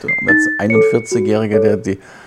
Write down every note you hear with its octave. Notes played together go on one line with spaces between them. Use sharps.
C7
D#4 A6
A4 C#5 C#7
F#4
A4 C#5